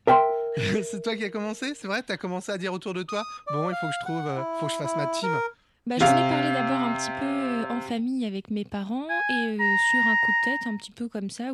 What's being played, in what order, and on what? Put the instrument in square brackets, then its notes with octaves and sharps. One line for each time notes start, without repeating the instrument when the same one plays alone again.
[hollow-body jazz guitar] A#4 E5 G5 A5 C6
[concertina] D#6
D5
F5
F#5
E4
E4
A#4
[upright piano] C3 F5
[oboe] G#5
A#5